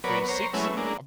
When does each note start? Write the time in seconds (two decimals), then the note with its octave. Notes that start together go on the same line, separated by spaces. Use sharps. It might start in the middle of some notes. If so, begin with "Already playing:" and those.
0.04 F#3 B3 A#4 B4 C#5 D5
0.28 C5 C#5 A#5
0.53 F#3 G#3 A3 B3 C#4 E4
0.77 G#3 A#3 D4